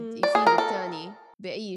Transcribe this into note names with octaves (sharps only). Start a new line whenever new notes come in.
D5
G#4
A#4
A4